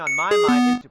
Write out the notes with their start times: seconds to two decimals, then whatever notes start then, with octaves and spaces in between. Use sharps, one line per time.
0.07 C#7
0.31 G#4
0.49 B3